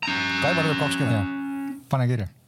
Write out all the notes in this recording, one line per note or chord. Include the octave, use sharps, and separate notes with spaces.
C#4 A#5